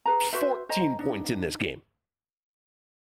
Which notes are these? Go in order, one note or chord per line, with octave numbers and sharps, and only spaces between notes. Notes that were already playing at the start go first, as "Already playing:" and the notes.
G#4 B4 A#5
F#4 B4 C5 E5
C5 D#5 G#5 A#5
D4 D#4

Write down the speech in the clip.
14 points in this game,